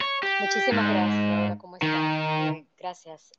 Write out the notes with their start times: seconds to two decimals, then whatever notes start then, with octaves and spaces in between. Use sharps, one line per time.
0.01 C#5
0.23 G4
0.72 G#2
1.83 D#3